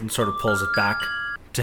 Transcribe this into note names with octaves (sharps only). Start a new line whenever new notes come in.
D6
F6
G#6
F#7